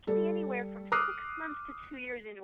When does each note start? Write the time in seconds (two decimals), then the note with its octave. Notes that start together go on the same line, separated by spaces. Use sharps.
0.07 G3 A4
0.92 D6 D#6 F6 F#6 C7